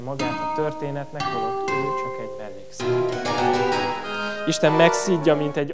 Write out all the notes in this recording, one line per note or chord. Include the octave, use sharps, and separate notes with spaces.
D#4
G4
C5
B2 D#3 E4 F4
A#3 F#5
G#4 D5 F5 G#5 A#5
B3 F#4 F#5 G5 A5
B3 G4 A#4 B4
G#2 E4 G#4 G#5 A#5
G#3 D#6 F6 G6
D#5
F#4 A#4 D5 A5 B5 F#6
A3
C#4